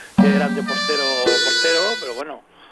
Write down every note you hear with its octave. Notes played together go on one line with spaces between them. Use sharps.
F#3 G3 A#3 G4
D5
F4 G#4 A#4 B4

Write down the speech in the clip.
que eran de portero o portero, pero bueno,